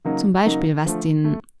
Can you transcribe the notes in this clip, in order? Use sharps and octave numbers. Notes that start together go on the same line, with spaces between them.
C#3 F#3 A#3 D#4
C#3 F#3 A#3 D#4
D3 F3 A3
A3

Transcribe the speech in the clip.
zum Beispiel was den